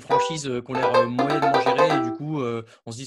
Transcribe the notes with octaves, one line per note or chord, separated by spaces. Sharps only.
G4 B4
A4
G4 B4
A4 C5
D4 F4
E4 G4
F4 A4
G4 B4
G4 B4
A4 C5
E4 G4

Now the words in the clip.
franchises euh, qui ont l'air euh, moyennement gérées et du coup, euh, on se dit